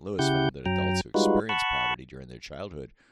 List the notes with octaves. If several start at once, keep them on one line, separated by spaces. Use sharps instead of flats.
C#3 E4 G4 F#5 G6
F#2 F#3 G5 A#5
G3 G#3 D#4 F4 F#4 B4
F#5 A5 B5 C#6